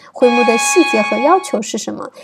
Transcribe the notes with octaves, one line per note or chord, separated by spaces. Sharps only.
G#5 C#6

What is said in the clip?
会幕的细节和要求是什么？